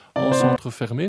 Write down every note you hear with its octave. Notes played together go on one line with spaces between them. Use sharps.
C3 D5
C5
B3